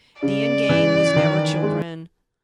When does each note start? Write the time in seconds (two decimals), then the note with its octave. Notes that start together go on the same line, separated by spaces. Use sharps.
0.22 C#3 D5
0.69 E3
1.16 D#3
1.63 G#3